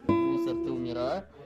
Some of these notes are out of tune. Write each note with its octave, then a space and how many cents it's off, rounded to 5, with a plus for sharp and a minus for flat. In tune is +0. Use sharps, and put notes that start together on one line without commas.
E4 +35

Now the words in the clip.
вуз РТУ Мира,